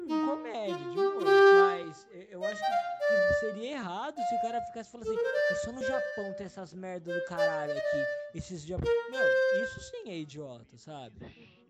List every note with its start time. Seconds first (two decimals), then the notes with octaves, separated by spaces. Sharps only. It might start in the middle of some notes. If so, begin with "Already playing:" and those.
0.08 D#4
0.66 F4
0.95 G4
1.20 F4
1.25 G4
2.41 D#5
2.62 G5
2.71 F5
3.00 D5
4.17 F5
5.04 A4
5.14 A#4
5.24 C5
5.33 D5
5.80 C5
5.91 D5
7.08 C5
7.37 D5
7.66 D5
7.75 D#5
7.83 D5
8.84 A#4
9.13 C5